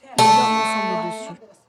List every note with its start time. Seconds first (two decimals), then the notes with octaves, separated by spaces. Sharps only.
0.18 A3